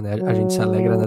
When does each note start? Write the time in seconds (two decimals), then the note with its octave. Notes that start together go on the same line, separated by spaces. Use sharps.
0.20 F#3